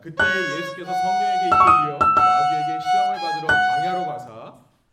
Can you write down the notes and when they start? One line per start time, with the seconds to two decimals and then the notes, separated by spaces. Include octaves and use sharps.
0.19 C#5 F#6
0.86 F#5
1.52 E6
1.60 C#6
1.67 D#6
2.01 E6
2.17 F#5 E6
2.83 F#5
3.16 G#5
3.49 F#5 F#6